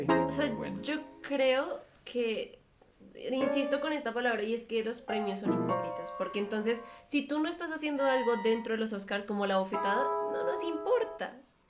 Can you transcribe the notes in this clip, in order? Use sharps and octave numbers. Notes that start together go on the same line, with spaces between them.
C#4 E4 G#4 C5 A#5
C#4 D4 C#5 D5
G#4 F5 G5
B2 F3 G#3 A#3 E4
C5 D5 F5 A#5 C#6
A#5 B5
E4 G#4